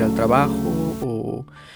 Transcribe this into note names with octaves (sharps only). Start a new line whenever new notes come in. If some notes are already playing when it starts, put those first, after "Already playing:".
Already playing: D2 C#3 F#3 A3
D2 C#3 F#3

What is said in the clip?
al trabajo o